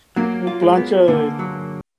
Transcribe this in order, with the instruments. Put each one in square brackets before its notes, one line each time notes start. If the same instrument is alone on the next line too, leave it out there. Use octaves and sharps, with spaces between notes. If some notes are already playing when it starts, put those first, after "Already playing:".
[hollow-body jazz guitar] F#3 [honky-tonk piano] A#3
[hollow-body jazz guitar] F4
[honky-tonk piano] G#3
[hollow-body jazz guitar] B3
[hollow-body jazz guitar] D3 [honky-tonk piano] A#3
[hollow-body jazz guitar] F#3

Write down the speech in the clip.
un plancha de,